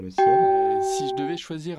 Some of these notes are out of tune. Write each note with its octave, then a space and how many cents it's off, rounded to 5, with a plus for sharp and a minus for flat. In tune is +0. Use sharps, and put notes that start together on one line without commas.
G4 -45 G5 +0